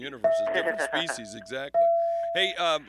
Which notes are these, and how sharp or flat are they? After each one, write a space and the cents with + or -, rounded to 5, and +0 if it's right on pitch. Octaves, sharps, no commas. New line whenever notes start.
E5 -5
E5 +40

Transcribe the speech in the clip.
universes, different species. Exactly. Hey, um,